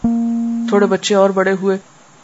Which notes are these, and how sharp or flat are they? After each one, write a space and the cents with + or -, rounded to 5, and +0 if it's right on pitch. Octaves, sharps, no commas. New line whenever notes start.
A#3 -5